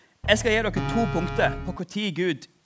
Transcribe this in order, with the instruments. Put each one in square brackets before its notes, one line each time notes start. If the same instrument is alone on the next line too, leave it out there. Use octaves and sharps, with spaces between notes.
[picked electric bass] D1
[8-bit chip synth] C#3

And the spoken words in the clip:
Jeg skal gi dere to punkter på når Gud